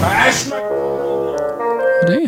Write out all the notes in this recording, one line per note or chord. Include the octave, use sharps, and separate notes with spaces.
G#3
C#2
C#2
D3
A#3
C5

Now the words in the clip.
I asked you not to call me a nigga.